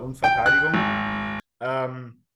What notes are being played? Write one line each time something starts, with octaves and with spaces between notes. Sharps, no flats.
G5
F#6
G#1